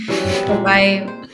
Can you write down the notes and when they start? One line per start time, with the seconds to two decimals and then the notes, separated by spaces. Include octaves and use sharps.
0.08 E3 F#3 G3 C#4
0.30 B3 C4
0.48 A#2 G#3
1.08 C5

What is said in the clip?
Dabei